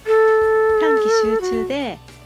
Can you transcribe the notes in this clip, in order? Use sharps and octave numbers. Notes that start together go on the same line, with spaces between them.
A4
F#4